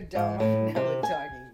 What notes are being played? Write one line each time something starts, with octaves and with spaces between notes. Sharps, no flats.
G#2
A2
C3
G#5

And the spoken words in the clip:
dumb. I'm never talking